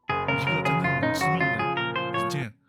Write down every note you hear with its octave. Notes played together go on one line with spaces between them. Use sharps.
F#1 G#4
C#3 A#4
F#3 A#4
C#3 G#4
F#1 F4
C#3 D#4
F#3 F#4
C#3 F4
F3 G#4
A#2 A#4
F3 C5
F3 C#5